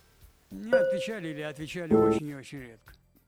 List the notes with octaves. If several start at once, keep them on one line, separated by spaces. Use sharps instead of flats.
C5
C#2 A2 A4